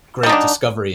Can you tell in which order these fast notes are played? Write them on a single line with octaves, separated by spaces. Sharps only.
G3 D#4 D3 D4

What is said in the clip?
great discovery